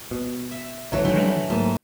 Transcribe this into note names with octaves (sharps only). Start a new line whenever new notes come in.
B2
E5
B1 F#2 E3 F#3 A3 F#4 C#5
D#3 E3 F#3 A3 D4 C5
G#2 F#3 A3 A#3 A5